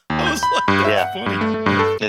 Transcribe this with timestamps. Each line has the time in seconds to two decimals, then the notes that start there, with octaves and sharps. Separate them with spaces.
0.10 D#2
0.26 G6
0.43 B5
0.68 G2
0.85 E5
0.98 F#5
1.26 G2
1.41 A3
1.54 A3
1.66 G2
1.79 A4